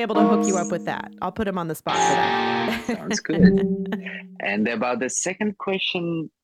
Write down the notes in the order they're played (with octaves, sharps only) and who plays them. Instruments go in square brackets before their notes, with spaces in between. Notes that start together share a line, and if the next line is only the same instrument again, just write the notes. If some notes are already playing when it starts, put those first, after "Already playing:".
[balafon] G#3 D#4 A#4 F5 C#6
[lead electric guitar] F3 C#4 [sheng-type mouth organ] D#4 G4 A4 [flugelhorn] G#5
[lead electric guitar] A#2
[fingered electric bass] F#3 G3